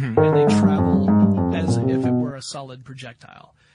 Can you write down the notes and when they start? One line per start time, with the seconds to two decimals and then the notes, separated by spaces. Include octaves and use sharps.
0.17 D#3
0.32 D3
0.47 G#2
0.63 G2
0.78 F2
0.92 G2
1.08 G#2
1.22 G2
1.37 F2
1.53 F#2
1.68 A#2
1.82 C3
2.03 B2